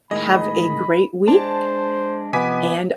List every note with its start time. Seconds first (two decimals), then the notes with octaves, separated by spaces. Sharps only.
0.11 A2 D#3 G#3 D#5 B5
1.28 G#3 D4 C5 A5
2.33 C3 F3 B3 B4 D#5 G#5 D6 B6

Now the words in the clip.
have a great week. And